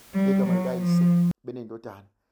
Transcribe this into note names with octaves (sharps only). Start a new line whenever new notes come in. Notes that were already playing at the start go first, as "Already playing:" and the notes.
G3
F#3
F3